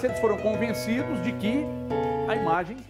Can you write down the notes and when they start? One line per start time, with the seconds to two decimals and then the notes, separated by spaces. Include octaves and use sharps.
0.08 B2 E5
0.38 D#5
0.54 B2
0.68 C#5
0.99 B2
1.44 B2
1.90 C#3 A4
2.35 C#4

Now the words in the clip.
se eles foram convencidos de que a imagem...